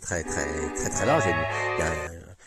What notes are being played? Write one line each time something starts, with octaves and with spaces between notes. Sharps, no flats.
B3 D4 D#4 G4 G#4
G#2 C#5 E5 G#5 A#5 C#6
F#4 A4 C5 D5 D#5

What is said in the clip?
très, très, très, très large. Il y a, une, il y a un,